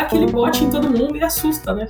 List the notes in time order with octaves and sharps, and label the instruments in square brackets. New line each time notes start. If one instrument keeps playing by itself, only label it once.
[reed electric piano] A#2 G3 A3
A#3
A#3
B3
A#2 G3 B3